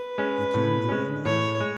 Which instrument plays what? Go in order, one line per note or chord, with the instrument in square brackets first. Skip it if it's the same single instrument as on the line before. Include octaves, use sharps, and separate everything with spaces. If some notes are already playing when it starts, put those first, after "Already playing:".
Already playing: [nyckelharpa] B4
[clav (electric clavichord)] G#3 C#4
A2
G#3 C#4
[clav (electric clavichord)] A2 [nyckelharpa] C#5
[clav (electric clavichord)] G#3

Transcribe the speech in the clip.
e que engana